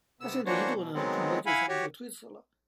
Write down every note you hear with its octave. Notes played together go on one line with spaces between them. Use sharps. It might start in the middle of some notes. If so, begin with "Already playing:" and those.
C3 B3 E6
E3 A#3 D4 F#4 C5 C#5
B2
D#3 F#3 G#3 B3 C4
E4 F5 F#5 G#5 B5
F#4 G4 C#5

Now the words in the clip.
他甚至一度呢准备就想就推辞了。